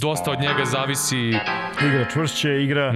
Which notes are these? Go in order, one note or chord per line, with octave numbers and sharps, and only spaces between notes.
F2
D3 F#3 G#3 A4 G#5
G#2 F#4 C5 C#5 E5
A2 F3 E4 G4 G#5
A#3 C4 C#4 F4 G#4 D#5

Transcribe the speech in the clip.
dosta od njega zavisi. igra čvršće, igra, mm.